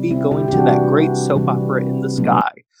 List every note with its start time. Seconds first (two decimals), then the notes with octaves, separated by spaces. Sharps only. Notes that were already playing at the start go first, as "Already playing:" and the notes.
Already playing: C3 G3
0.11 C4 E4
0.31 E4 G4
0.48 G4
0.53 C3 E3 G3 D4 F#4
1.35 C3 E3 G3
2.17 B2 F#3 A3 B3 D4